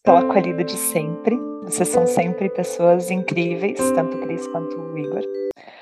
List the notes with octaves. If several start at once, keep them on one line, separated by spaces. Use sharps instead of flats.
C4 A4
D5
A3
D4
D4
A4
B3 C5
C5
C5
C5
G4
D4
C4 D4
B4
D4
B4
G4
B4